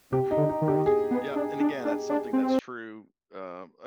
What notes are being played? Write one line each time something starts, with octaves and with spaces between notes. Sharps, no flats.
C3 G4
D#4
D3
D#4
D#3
D3 G4
D#3
G#4
B3
D4
D4
D4
D4
C4